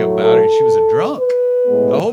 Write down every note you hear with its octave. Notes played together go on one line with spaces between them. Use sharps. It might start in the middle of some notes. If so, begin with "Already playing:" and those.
Already playing: A2 F#3 A3
A4
B4
A2 G#3 B3